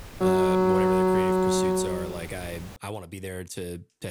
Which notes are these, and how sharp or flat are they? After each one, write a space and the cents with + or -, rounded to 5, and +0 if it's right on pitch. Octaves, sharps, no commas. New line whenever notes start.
F#3 +5